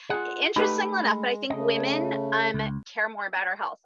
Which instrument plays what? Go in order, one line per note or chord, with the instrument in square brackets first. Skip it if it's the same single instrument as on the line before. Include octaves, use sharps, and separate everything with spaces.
[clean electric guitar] F4 F#5 [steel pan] G#4
[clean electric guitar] A3 A4 B5 [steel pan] D#4 G4 B4
[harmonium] G#3
[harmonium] C#3 A3 [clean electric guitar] D#5
[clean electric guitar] C#2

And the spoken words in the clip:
interestingly enough, but I think women um care more about our health.